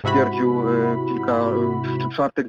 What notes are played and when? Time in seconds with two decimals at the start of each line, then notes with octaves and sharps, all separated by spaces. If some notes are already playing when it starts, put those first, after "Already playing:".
0.04 G#2 C3 E4 F#4 B5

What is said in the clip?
stwierdził e, kilka, e, czy czwartek